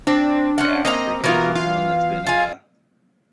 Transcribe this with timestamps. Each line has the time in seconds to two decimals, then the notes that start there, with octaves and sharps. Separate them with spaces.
0.07 C4 D4
0.58 C#4 C5 F#5
0.85 A#3 C4 D#5 A#5
1.24 B2 E3 A#3 B3 F4 A#4
1.55 F4 F5
2.26 F4 G#4